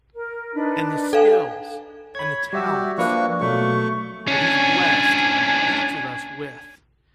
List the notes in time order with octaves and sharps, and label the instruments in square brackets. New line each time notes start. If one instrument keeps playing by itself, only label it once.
[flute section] A#4
D4 D#4 B4
[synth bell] A4 F5 G#5
[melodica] C#5 [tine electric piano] B5 G#6
[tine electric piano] G3 E5 E6 [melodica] F#4 G4
[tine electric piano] F3 B4 [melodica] A#3 D4 C#6
[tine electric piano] B2 F#3 [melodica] A3 C#6
[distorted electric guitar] C#4 D4 [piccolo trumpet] G#5